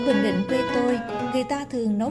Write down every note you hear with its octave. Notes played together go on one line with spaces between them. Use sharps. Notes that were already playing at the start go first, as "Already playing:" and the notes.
Already playing: B4
C#4
E4 B4
C#4
A#3
G#3 G#4
B3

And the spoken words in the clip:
Bình Định quê tôi, người ta thường nấu